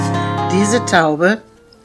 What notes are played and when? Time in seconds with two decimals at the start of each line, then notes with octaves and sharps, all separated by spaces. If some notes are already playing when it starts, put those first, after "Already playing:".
Already playing: G#2 C#3 F3
0.14 F4
0.38 G#4
0.60 F4